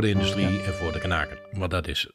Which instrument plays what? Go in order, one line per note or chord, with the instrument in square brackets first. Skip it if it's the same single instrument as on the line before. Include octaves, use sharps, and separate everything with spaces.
[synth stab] G2 G3 [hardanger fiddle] D5